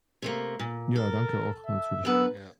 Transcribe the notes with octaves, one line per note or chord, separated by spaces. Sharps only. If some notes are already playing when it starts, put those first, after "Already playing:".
C3 A3 A#3
A#2
A4 A#4
E5
F#2 D3 B3 B4 E6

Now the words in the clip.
Ja, danke auch, natürlich. Ja.